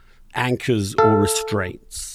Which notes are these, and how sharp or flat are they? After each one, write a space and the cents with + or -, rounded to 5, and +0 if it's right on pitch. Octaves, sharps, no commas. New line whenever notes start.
A4 +0 F5 -35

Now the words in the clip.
anchors or restraints.